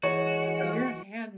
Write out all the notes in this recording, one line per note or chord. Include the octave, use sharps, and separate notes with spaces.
E3 G#3 F#4 C#5